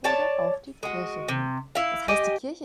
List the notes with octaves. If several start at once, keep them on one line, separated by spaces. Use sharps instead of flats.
C#5 D5 A5
G#3 F#4
C3
E4 F5
G4 D#5 G#5